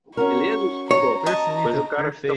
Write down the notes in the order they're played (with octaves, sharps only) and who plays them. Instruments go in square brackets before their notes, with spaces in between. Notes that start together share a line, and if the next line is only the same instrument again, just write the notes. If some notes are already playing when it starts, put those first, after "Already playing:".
[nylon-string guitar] C#4 F#4 A#4 [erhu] C#6
[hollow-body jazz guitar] C#5 [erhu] A#5
[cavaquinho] D#5 A5 C#6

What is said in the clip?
Beleza? Pô, perfeito. Pois o cara perfeito.